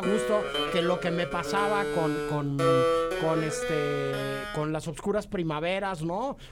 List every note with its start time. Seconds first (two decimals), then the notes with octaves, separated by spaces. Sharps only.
0.03 B2
0.43 C#3
0.54 D3
0.67 E3
0.80 E3
0.93 C#3
1.05 B2
1.18 C#3
1.31 C#3
1.44 D3
1.56 D3
2.59 E3
3.11 F#3
3.24 E3
3.36 A3
3.49 B3
3.62 B3
4.13 G#3